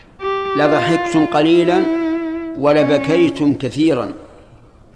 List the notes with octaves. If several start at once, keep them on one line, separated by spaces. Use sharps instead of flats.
G4
F4
E4
C#4